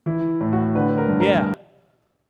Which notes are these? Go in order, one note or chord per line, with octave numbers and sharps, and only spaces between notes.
E3 E4
A2
F#4
D3 B4
A#4
G2
A#4